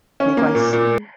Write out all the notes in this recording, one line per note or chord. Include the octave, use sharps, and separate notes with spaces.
C#4
A#3
A#2
A#2